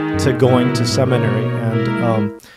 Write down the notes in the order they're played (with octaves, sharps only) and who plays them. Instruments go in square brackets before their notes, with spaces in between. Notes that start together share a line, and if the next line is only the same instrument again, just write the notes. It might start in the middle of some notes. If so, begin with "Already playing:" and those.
Already playing: [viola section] D#3 G#3 D#4
[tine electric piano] F#2
B2
[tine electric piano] G#2 [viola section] F#3 B3 E4 A#4
[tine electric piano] B2
C#3
A#2
G#2
[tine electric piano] B2 [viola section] A#3 D#4 A#4 C#5
[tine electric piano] C#3
B2
[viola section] A#3 E4 A#4
[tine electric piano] G#3
F#3
G#3